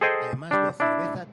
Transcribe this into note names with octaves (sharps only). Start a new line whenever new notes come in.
G#4 A4 C5 D#5 G5 G#5
G3 D4
D4 E4